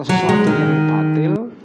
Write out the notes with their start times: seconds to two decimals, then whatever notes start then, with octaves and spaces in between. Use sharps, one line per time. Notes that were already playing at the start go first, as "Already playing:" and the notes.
0.09 F#3
0.29 G#3
0.47 D#3